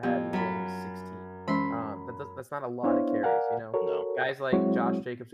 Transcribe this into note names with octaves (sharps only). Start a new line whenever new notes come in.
F2 B3 G4
F#2 B5
E3 G#3 C#4 B5 C6
B3 D4 E4 C5 C#5 F5
A#4 D5 F5 F#5 G#5
F#4 A4 A#4 C#5
F#3 G#3 C4 E4 F#4 C#5